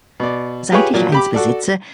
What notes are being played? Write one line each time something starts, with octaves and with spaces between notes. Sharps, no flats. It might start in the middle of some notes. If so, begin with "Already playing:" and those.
B2 D5
F4 G4 G#4 B4 C#5
A#2 F3 F#3
G4 B5 D6
F#4 A4 D5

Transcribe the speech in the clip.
Seit ich eins besitze,